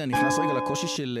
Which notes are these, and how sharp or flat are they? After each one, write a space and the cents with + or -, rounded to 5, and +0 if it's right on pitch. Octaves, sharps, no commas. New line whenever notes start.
D4 +0 C5 -40 G#5 +0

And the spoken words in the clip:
אני נכנס רגע לקושי של